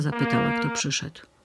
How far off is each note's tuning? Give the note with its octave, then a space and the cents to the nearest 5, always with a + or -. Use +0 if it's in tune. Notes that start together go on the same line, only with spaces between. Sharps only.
A#3 +5